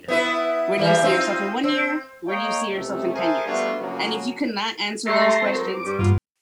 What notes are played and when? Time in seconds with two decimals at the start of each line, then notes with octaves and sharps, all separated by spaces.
0.08 B3 E4 B4
0.77 E3 G3 A#3
1.03 C4 D#4 F4
1.64 C4
2.27 A#3 C#5 D#5 F5 G5 A#5
2.73 C#2 C3 A3
3.13 G#4 A#4 C5 E5 G#5 A5
3.46 G3 A3 B3 D4 F4 F#4
3.79 C#3 F3 F#3 A#3
5.06 G3 A3 A5 A#5 C6
5.42 G#2 F#3 C4
5.55 A#4
5.68 D6
5.85 G2 G3
5.99 G2 A#3 B3 F4